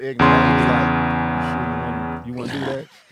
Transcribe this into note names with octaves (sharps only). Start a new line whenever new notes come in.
E2 C#3 C6